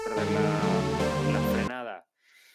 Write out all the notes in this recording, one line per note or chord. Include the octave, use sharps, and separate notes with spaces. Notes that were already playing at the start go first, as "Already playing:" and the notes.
Already playing: A4
G2 D#3 G#3
D#2 C#3 F#3 A3
D#2 D3 G3 A#3 C5